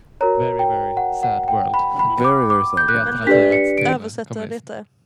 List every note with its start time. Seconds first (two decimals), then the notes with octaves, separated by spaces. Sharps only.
0.21 F#4 A#4 C#5 A#5
0.59 G5
0.97 F#5
1.23 F#5
1.48 G5
1.74 B5
1.99 B5
2.24 D6
2.50 D6
2.77 G6
2.89 F#6
3.27 D4 G4 B4 D5 B6
3.52 C#7
3.78 D7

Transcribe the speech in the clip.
Very, very sad world. Very, very sad. är Men alternativet du till översätter lite.